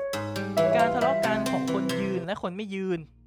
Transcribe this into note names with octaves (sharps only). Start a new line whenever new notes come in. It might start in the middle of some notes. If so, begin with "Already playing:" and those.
Already playing: C#5
G#2
G3
E3 E5
C#5
E5
F4 F5
G3 E5
C3
C4
E3
C3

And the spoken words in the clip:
การทะเลาะกันของคนยืนและคนไม่ยืน